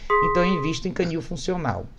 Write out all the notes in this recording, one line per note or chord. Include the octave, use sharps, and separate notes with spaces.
G#4 C6 D#6 B6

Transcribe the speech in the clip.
então eu invisto em canil funcional.